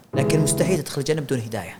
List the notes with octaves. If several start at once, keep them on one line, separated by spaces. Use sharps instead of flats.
D#2 C#3 E3 G#3
C#3 E3 G#3